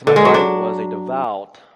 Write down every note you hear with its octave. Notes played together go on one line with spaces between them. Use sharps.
D3
G#3
F#3
D4